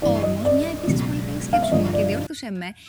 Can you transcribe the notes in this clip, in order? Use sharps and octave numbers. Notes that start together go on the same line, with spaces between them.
G2 E3 D5
D#5
D5
C#2 B2 F#3
F5
E5
G2 D3 F3 D#5
D5